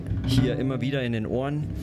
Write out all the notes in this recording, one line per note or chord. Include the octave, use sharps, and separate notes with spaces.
A2
G2
B2
C3
D3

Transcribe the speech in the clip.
hier immer wieder in den Ohren